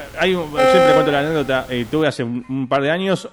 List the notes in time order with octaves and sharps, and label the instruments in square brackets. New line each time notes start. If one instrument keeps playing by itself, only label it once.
[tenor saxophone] C4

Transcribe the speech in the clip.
hay un- yo siempre cuento la anécdota, eh, tuve hace un, un par de años